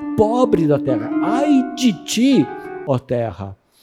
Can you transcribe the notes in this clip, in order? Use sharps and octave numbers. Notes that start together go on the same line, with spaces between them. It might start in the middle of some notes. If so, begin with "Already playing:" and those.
Already playing: D4
D#4
E4
F4
F#4
F#4
G#4
F#4
G4
F#4